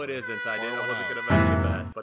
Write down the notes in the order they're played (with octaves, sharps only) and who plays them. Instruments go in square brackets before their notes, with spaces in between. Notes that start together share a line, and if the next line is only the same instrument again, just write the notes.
[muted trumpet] B4
[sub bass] F2 [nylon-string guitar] G#2 F#3 A#3 [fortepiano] C3 E3